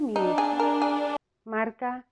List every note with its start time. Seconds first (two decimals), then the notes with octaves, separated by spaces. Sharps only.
0.16 D4 D#4
0.38 G#4
0.60 A#4
0.82 G#4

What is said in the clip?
mi hijo marca